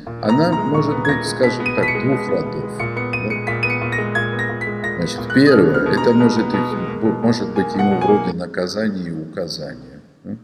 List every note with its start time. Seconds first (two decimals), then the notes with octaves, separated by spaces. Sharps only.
0.07 A#2
0.24 B3 A#5
0.41 A#2
0.52 A#5
0.58 G#3
0.74 A#2 C#6
0.91 B3
1.05 G#6
1.09 A#2 A#6
1.26 G#3
1.43 B2 B6
1.60 B3
1.66 D#7
1.77 B2
1.83 B6
1.88 C#7
1.95 G#3
2.11 B2
2.28 B3
2.45 B2
2.63 G#3
2.80 A#2 C#7
2.96 B3 C#7
3.13 A#2 D#7
3.30 G#3 C#7
3.47 A#2 B6
3.63 B3 D#7
3.70 C#7
3.81 A#2
3.92 A#6
3.98 G#3
4.15 A#2 G#6
4.32 B3
4.39 A#6
4.49 A#2
4.61 B6
4.67 G#3
4.83 A#2 A#6
5.01 B3
5.18 A#2
5.30 G#3 F#6
5.47 D#6
5.51 B2 F6
5.69 B3
5.74 F6
5.86 B2
5.97 A#5
6.02 G#3
6.20 B2
6.37 B3
6.54 B2
6.71 G#3
6.88 A#3
7.05 B2
7.23 B2
7.40 A#3
7.56 A#3 G#5
7.74 B2 F#5
7.91 B2
8.01 G#5
8.08 A#3